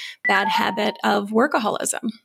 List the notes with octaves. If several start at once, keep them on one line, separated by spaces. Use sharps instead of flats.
B6
G#6
A5
A#5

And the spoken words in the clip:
bad habit of workaholism.